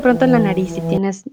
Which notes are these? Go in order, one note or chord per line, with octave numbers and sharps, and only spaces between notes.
E3
E3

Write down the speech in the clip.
pronto en la nariz si tienes